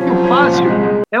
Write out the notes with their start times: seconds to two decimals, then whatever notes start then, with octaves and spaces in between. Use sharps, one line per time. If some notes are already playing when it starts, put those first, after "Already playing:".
Already playing: C3 F3 C#4
0.09 F#3
0.24 C#4
0.39 A#2
0.53 C2
0.68 G#3
0.83 G#3